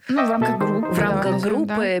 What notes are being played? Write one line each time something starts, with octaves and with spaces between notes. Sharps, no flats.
D#5 E5 G5 C#6 D6 E6
B2 A4 E5 A5
D#3 G4 C5
D#4 C5
D#2 D3 F3 A#4
C3 A#5